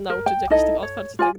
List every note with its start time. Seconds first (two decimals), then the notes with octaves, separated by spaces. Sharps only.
0.10 A#4
0.26 G5
0.50 D#4 E4 A4 D#5
0.82 C#5
1.19 F4 D5 G#5